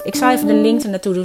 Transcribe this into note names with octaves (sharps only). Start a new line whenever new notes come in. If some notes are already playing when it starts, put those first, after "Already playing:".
Already playing: D5
D4
D4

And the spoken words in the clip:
Ik zal even de link naartoe doen.